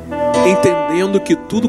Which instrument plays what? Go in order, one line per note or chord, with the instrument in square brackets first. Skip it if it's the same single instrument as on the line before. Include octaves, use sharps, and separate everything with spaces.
[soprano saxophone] D4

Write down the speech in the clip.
entendendo que tudo